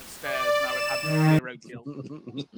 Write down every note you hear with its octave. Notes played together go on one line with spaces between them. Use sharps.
D5
E7
D#3